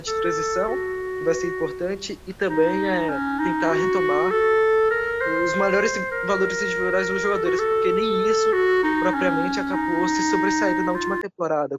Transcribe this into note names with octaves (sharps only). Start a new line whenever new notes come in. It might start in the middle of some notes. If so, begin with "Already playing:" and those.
A4
F#4
D#4
C#4
D#4
F#4
A4
A#4
C5
A#4
A4
F#4
A4
F#4
D#4
C#4
D#4
F4